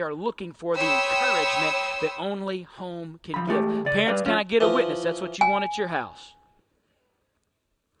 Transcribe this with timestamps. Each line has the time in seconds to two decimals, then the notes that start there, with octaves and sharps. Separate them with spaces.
0.75 C#5 G5 B5 C6 D#6 E6
3.34 B1 F3 B5
3.47 E3 G#3 A3 G4
3.85 C#3 D5
4.07 G3 B4 D5 F5
4.24 F2 C#4 F4
4.60 E3 F3
5.41 G#5